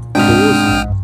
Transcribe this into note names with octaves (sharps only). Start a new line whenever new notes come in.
G#2 C3 D4 G5 D#6 F6